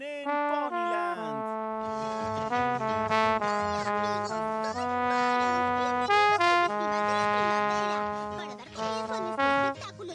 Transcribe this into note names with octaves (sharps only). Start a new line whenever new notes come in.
D4
F4
A3
B3
A3
A3
G#3
G#3
A3
B3
G#4
F4
G#3
A3
A3
C#4